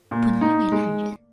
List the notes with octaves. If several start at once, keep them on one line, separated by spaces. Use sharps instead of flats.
A#2
D#4
G#3